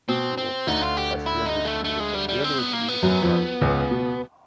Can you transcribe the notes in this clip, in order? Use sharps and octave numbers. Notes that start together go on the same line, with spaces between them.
B2 C4
C4
D2 D3 D#4
F4
G4
E4
D#4
A3
A3
G#3
G3
G3
C4
B3
A#3
B3
F#2 F#3
F2 F3
C#2 C#3
B2